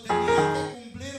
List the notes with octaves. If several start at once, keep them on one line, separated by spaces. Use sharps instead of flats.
F2 G#4
A#4
D#3 G#4